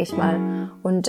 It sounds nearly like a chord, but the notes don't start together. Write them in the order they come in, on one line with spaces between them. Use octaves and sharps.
G#4 E4 C#4 A#4 F#3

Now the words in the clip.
ich mal. Und